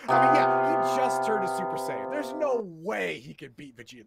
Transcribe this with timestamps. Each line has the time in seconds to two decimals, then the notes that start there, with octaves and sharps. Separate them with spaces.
0.08 C3 B3 F4